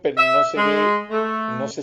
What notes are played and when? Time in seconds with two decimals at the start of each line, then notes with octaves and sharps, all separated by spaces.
0.16 E5
0.56 G#3
1.10 A3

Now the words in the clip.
pero no se ve, no se